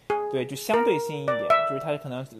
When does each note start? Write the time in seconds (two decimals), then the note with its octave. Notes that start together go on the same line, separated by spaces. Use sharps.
0.10 G#4
0.74 A#4
1.28 D5
1.50 E5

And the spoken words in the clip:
对，就相对新一点，就是他可能